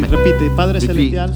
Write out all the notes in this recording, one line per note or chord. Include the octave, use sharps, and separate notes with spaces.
B4